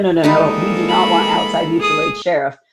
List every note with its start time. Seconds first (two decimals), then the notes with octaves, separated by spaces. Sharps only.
0.24 E3 G3 G#3 A#3 D#4 A4
0.89 B5
1.80 G#4 D#6